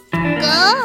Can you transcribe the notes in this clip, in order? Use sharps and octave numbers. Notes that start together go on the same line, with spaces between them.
E3
D4
A#3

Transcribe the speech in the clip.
：“哥，